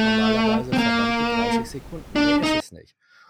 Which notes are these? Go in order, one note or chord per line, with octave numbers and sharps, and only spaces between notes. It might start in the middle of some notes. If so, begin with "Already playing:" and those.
Already playing: A3
C4
A#3
D4
D#4